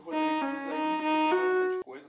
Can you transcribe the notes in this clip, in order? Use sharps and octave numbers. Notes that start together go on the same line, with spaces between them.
D#4
C#4
D#4
D#4
F#4